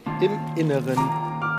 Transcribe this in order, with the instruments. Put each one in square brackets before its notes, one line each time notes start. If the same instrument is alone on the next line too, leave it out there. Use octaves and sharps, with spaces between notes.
[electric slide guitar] D#3 A#3 F4 [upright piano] A5 C6
[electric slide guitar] D#3 A#3 F4 [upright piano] A#5 D6
[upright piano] D6 F6